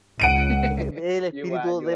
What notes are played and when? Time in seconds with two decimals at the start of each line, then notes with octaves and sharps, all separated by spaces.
0.20 C#2 F#5 D7 D#7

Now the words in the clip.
El espíritu Igual, de, igual.